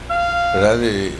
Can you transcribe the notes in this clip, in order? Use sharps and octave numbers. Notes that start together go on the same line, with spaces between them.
F5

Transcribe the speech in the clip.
¿Verdad?